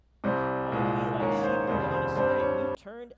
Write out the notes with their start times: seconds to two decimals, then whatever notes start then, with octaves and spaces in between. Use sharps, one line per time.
0.24 C2 C3 G3 C5
0.72 C2 A#2 G#3
1.20 G#2 D#3 A#3 C#4 C#5
1.43 C5
1.67 F1 D#2 C#3 G3 C4 C5
1.91 C5
2.16 G2 G3 C4 C5
2.40 C#5